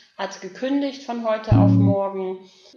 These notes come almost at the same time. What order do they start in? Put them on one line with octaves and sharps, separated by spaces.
A2 C#4 F#3